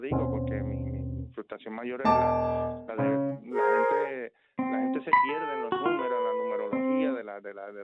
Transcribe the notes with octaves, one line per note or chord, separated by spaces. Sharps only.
D#2 B2 C4 C#4
E1 A5 D6
C#3 C#4
G#4 A#4 C5
C4
B5
A4
F#4
F4
B4
C4